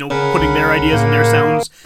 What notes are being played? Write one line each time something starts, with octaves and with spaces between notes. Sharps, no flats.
C#3 A#4 F#5 B5
C2
A2 A#3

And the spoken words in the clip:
know putting their ideas and their sounds